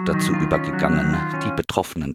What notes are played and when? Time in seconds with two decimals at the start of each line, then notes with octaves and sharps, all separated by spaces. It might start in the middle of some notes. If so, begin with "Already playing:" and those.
Already playing: F#3
0.13 D#3
0.34 F4
0.54 C#4
0.73 F#3
0.94 D#3
1.13 F4
1.34 C#4